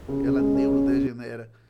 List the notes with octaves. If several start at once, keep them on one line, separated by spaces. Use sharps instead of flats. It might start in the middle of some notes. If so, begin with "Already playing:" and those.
C#3
C#3
G#3
C#4
C#3
F#4